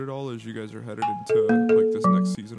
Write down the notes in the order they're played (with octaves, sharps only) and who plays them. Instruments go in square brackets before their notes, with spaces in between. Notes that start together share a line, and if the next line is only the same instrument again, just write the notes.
[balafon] G#5
A4
A#3
A4
F#3